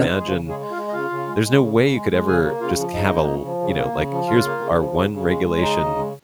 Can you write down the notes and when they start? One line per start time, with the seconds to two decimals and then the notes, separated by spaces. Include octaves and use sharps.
0.09 G#3
0.19 G#4
0.26 C#3 F3 F4
0.43 C#3
0.49 G#3 G#4
0.60 G#3
0.71 F4 F5
0.76 G#3
0.88 D#5
0.93 C#3 F4 F5
1.10 C#3
1.27 G#3
1.43 G#3
1.60 C#3
1.77 C#3
1.93 G#3
2.10 G#3
2.27 C#3 G#4 G#5
2.44 A#3
2.60 C#3 F4 F5
2.78 F3
2.94 C#3 D#4 D#5
3.11 A#3
3.27 C#3
3.45 F3
3.61 C#3
3.77 A#3
3.95 C#3
4.11 F3
4.28 C#3 F4 F5
4.45 A#3
4.61 C#3
4.79 F3
4.95 C#3
5.12 C#3
5.28 G#3
5.45 G#3
5.57 C#5
5.61 C#3 D#4 D#5
5.79 C#3
5.96 G#3